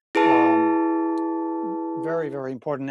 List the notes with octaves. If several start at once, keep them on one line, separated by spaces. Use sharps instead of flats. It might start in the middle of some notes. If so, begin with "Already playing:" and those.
E4 G#4 B4 A5